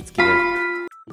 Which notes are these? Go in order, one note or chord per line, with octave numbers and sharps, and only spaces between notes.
F4 B5